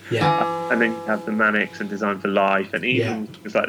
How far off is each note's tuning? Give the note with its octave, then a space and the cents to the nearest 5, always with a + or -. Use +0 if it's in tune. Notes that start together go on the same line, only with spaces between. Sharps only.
E3 +35